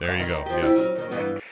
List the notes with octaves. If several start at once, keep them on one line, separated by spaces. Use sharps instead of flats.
D#3
F3 G4
E4 G4
F#3 C#4
D#2 D#3
G2 E3 B3